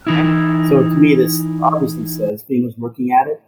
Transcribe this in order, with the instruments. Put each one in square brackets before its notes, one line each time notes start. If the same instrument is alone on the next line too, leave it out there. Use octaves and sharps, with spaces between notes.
[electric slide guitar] E3 D#4 E4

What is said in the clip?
Okay. So to me, this obviously says FEMA's looking at it.